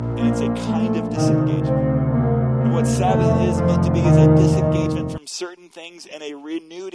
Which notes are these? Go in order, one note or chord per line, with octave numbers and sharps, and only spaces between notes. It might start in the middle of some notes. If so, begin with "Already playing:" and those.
Already playing: A#1 A#2
A#3
A3
D2 C3 D#3
C4
A#3
A#3
F1 D#2 A3
F3
D#3
D#3